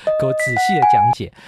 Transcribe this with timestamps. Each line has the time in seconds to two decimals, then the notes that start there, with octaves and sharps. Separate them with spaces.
0.07 D#5
0.40 B6
0.57 F#5
0.82 G#5